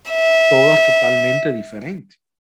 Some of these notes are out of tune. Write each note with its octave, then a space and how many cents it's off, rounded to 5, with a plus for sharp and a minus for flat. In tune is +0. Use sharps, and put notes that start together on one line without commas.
E5 -20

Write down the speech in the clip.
Todas totalmente diferentes.